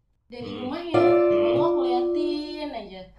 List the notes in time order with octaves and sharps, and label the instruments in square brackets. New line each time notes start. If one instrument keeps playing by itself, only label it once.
[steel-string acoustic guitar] F4 D5 E5